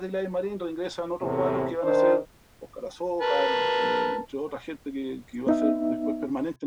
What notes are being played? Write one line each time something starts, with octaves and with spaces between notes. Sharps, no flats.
E2 A2 C3
D#3 D4 C5
A#4 B4 A5
B3 D#4 E5